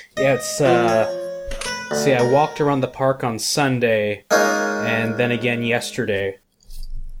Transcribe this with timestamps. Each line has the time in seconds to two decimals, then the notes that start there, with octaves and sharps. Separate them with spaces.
0.17 D#5
0.65 F3
0.88 C#5
1.66 B4
1.91 D2
2.19 A#4
4.31 G#3 A#3 C#4 D#4 F4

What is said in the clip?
yeah, it's, uh, see, I walked around the park on Sunday, and then again yesterday.